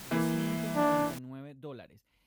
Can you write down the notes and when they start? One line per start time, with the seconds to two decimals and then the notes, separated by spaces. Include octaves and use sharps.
0.11 E3 A#3 E4
0.76 D4